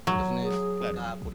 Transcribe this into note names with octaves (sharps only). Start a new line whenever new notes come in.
F#3
G#4